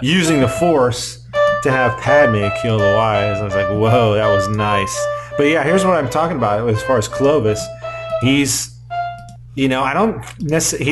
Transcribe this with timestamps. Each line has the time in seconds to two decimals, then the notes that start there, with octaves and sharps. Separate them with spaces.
0.26 E5
1.34 D5
1.70 C5
2.06 D5
2.42 E5
2.78 D5
3.14 E5
3.50 D5
3.86 F5
4.22 D5
4.59 C5
4.94 D5
5.31 D5
5.67 D5
6.02 B4
6.39 B4
6.75 C5
7.11 D5
7.47 E5
7.83 E5
8.91 F5